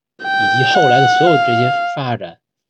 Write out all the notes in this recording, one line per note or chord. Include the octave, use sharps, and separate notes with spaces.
G5
F#5
F5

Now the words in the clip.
以及后来的所有的这些发展，